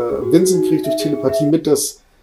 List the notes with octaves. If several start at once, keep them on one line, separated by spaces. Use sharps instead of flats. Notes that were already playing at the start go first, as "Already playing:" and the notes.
G#4
F#4
F#4
D#4
D#4
E5
G#4
G#4
E5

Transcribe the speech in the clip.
äh, Vincent kriegt durch Telepathie mit, dass